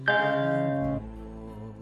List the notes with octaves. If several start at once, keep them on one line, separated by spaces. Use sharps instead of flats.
C#3 G#3 F5 G6